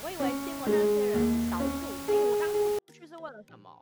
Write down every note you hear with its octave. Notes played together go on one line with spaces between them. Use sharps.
C#4
G#3
D#2
C#4
G#4
G#4